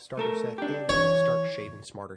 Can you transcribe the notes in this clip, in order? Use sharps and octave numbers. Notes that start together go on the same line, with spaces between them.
A3 A4 A#4
D4 G4
E3 C#5